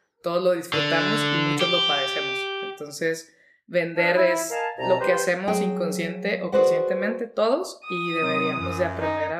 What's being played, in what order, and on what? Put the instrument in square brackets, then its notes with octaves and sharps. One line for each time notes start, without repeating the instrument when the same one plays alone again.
[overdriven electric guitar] D3
G4
[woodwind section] D4 B4 C#5 D#5 F5 A5
E4
A#4 D#5 F5 G#5 A5
C2 B2 C4 A5 A#5
G4 B4 C5
[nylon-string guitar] F#3 G#4 G5
F#4 G#4 B4 C5 D5 F#5
[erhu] D#6
[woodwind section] C3 F#3 C4
F#2
[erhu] D#4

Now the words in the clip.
todos lo disfrutamos y muchos lo padecemos. Entonces, vender es lo que hacemos inconsciente o conscientemente todos y deberíamos de aprender a